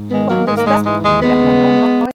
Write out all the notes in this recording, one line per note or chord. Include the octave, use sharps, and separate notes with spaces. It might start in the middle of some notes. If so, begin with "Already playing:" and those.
Already playing: G#2
D#3 G#3 B3
D#3 F#3 A#3
G#2 G#3
A#3
G#2 G#3
E3 G#3
D#2 G#3
D#2 G#3 B3
C#3